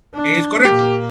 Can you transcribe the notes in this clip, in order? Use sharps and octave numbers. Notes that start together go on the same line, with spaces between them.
D4
A#2 A#3 G4